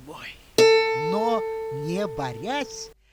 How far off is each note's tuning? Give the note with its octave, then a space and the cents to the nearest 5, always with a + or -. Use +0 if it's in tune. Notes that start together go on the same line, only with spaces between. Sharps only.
A4 +20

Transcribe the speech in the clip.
мой, но, не борясь,